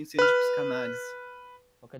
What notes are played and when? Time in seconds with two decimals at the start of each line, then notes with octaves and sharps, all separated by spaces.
0.19 B4 F6